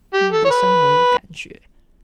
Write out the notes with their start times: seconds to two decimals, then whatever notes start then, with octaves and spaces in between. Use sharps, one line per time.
0.13 G4
0.32 A4
0.44 C#5
0.50 B4